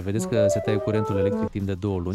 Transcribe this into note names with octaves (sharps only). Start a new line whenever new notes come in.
F#3
D5
E5
G4
D#5
A4
B4
A3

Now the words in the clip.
Vedeți că se taie curentul electric timp de două luni.